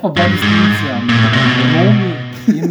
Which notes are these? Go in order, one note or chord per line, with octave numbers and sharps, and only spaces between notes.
G2
G#2
A#2
A2
C3
B2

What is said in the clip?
pa bila distinkcija med uh, Romi in